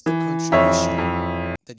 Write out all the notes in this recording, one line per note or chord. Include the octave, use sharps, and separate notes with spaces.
E3
F2 C#5 E5
F2